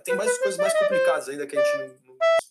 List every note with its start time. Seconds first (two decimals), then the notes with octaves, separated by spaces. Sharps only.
0.09 B4
0.25 B4
0.41 C5
0.58 D5
0.65 E5
0.74 D#5
0.82 D5
0.91 C5
1.56 D5
2.21 E5